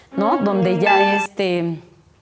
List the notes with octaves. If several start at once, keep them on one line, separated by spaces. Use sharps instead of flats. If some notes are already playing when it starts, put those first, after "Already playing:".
C#4
A#3
G3 A5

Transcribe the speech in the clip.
¿no? Donde ya este,